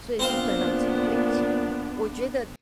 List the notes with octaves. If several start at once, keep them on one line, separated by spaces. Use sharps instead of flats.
A#2 B3 C4 D4 C5 F5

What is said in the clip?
所以是赚到几岁以前？我觉得。